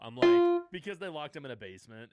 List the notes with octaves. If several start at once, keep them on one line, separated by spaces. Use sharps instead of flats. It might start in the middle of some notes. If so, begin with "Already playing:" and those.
F4